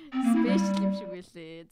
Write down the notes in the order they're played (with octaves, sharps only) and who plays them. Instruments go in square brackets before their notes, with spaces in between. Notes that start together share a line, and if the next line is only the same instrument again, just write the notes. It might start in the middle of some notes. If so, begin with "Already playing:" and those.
[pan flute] C4
A#3
E4
G3